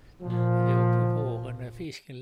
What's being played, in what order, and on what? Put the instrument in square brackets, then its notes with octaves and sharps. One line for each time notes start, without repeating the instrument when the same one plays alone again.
[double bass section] A#2 [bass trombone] F3